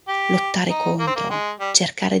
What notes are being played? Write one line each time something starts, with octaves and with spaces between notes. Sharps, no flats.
G4
D#4
A#3
C4
A#3
G#3
G3